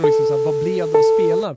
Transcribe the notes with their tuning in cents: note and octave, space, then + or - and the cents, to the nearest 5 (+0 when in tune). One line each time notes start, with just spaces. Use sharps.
A4 +0
A4 +15